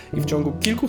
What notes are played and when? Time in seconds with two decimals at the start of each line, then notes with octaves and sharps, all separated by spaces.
0.13 D3
0.23 F2 E3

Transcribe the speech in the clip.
i w ciągu kilku